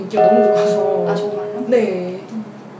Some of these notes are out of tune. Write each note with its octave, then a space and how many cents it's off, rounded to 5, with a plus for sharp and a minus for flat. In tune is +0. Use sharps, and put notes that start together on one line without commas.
G#4 +0 D#5 +15 F#5 +0